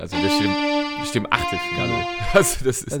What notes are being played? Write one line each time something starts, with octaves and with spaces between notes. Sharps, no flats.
D4
F4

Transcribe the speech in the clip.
Also der steht im, der steht im Achtelfinale. Genau. Also das ist.